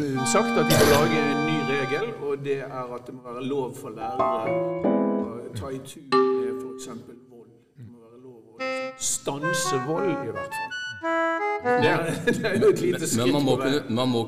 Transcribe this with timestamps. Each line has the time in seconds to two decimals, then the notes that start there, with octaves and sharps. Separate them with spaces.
0.17 A#3 G5 D6
4.01 G5
4.19 E5 G5 A5 C6 C#6 D#6
4.44 E3 F4 C#5 F5 C#7
4.84 G#3 B3 C4 E4 D5
6.12 C4 G4 D6
8.60 C4
9.43 C5
9.65 F#4
9.95 C#4
10.35 C#5
10.51 A5
10.71 F#6
11.03 E4
11.39 G#4
11.65 B3
11.81 A5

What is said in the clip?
eh, sagt at de vil lage en ny regel, og det er at det må være lov for lærere å ta i tu med f.eks. vold. Liksom stanse vold, i hvert fall. Men Det er, det er jo et lite men skritt man må kunne, man må